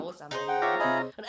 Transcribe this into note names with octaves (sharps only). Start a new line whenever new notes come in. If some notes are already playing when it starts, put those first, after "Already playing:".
D#4 G#4 C5
F#5 G5
F4 C#5 E5 A#5 D6
C3 C#5 D#5 E5 G#5 B5